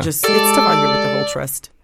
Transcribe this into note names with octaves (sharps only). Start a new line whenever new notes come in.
G#3 G4 A4 D5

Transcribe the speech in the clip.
just it's tough out here with the whole trust,